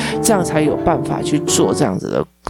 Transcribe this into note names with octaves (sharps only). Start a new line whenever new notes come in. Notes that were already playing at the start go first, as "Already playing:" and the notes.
Already playing: D2
D#3 A4
C2
G2 E4
D3
E3 F4
F#2 F#4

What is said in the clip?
这样才有办法去做这样子的